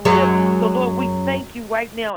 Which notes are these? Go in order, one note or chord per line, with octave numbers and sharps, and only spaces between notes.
F#2 F#3 G#3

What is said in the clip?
live. So, Lord, we thank you right now